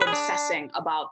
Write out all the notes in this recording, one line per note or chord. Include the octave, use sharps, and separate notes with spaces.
B4
G#4
D4